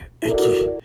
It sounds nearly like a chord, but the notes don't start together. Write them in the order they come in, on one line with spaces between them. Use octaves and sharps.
E4 A4 A#4 D5 F#4